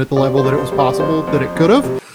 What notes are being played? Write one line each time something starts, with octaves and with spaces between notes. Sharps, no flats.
C3 D5
C5
F2
C5
G3
D5
F2 C5
F2
F2
C3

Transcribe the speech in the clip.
at the level that it was possible that it could have.